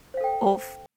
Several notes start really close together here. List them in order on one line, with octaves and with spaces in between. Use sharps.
C5 F5 A4 G5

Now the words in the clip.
Of